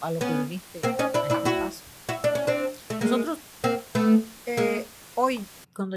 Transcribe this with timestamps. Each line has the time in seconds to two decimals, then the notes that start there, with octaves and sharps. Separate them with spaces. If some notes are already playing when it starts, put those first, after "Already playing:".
0.21 B3 C#4
0.83 A#3 C4
0.99 C#4 D#4
1.14 D4 E4
1.30 D4 E4
1.45 E4 F#4
2.09 E4 F#4
2.24 D4
2.35 C#4
2.47 C4 D4
2.90 A3
3.01 G#3 A#3
3.64 A#3 C4
3.95 A3 B3
4.57 G#3 A#3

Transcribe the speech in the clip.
a lo que viniste a este espacio. Nosotros, eh, hoy, cuando